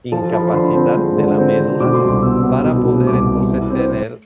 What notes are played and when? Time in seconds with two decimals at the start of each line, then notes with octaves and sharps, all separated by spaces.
0.12 F3 A5
0.32 F3 B5
0.48 B5
0.53 D3 C6
0.74 C4
0.96 G#3
1.17 D3
1.38 C4
1.59 D3
1.80 B2 D6
1.94 C6
2.02 C2
2.08 D6
2.22 B3 E6
2.43 B3
2.65 B2
2.85 B2
3.07 C2 D6
3.27 C2
3.49 E4
3.70 C4